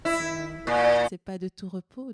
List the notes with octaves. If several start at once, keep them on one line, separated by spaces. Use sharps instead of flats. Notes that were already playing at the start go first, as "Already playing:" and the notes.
E4
A#2